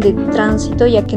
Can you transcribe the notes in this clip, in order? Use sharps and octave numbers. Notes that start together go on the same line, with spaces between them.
A2 E3 G3 A3
C#4
D4